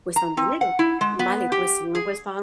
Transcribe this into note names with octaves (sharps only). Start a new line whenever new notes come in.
A#5
C4
F#5
E4
G#3
B3
G4
G#4